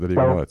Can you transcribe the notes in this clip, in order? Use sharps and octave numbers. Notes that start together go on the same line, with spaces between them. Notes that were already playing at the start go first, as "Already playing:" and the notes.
C3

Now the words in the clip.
te liiga noored